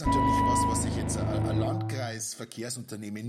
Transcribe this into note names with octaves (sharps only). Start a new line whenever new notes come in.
G#1 D#2 C#4 B5
A2